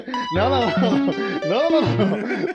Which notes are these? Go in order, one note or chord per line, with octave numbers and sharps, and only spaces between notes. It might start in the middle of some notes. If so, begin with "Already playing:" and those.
B5
F#2
E5
F#3
C#4
G4
D5
E4
A#2